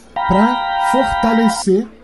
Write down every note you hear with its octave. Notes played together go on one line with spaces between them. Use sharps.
F5 G5 A#5 B5